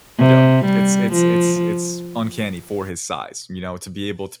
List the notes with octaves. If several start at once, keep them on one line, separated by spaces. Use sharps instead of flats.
C3
G3
F3